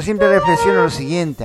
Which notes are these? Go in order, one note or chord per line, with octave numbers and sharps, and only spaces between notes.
C#5
D5
A#5
A#4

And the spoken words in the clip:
siempre reflexiono lo siguiente,